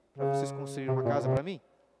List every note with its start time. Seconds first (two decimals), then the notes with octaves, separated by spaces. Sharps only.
0.18 C#3
0.88 C3
1.05 A#2
1.22 C3